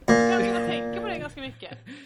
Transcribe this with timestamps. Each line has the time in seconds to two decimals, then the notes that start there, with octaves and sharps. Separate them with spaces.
0.08 A#2